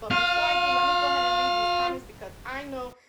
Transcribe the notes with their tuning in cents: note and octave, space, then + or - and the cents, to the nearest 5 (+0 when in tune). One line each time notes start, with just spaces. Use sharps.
F4 +35 F5 +0